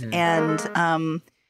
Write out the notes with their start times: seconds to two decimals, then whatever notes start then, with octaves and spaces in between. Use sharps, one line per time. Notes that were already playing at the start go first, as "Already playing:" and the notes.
0.24 G#3 B3 B4
0.36 A#3 A#4
0.46 G#3 A4
0.57 A#3 A#4